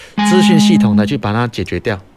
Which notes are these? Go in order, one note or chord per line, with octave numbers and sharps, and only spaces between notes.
G#3 G#5